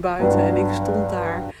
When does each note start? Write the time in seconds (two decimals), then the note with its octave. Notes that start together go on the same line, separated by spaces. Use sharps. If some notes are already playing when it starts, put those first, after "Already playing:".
0.19 G2 F#3 B3 D4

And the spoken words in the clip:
buiten en ik stond daar